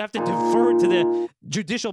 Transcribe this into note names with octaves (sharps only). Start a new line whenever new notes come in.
A#2 G#3 D#4